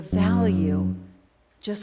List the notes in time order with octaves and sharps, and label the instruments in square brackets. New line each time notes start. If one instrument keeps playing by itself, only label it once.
[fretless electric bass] F#2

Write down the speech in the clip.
value, just